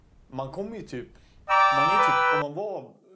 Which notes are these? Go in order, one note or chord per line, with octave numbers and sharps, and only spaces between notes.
D5 G5 A#5 D6 E6
B4